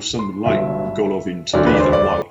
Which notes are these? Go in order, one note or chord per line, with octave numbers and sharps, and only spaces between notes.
C6
G1 G2 F#3 E5
E1 D2 D3 F#3 D5
B4
D5
C5
D5